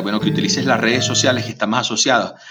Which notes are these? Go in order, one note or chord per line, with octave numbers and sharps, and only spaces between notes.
A2 D#3 F#3 G#3 A4
A2 D#5 F5 A6